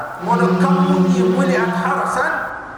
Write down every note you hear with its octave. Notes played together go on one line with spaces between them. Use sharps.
F3 F#3 F#4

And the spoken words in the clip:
o do kammu ni muli at harasan